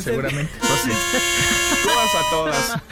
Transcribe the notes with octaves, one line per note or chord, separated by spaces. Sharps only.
F4 A#4 B4
F4 C#5
D#5 B5
A#3 C4